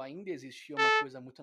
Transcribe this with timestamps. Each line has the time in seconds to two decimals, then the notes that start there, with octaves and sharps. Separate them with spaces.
0.78 A4